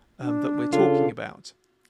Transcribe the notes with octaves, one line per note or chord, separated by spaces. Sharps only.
D4
C#3 F4 A4